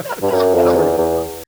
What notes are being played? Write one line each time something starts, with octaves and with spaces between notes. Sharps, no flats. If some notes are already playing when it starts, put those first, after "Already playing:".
G2
F#2
F2
E2
E2